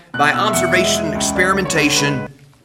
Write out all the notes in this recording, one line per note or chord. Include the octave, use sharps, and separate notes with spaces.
B2 F#6
B2 E6
E5
E2 F#5
G#3 E5
G#3
C#2
D2 D5
D3
C#5
D3
G#3 B4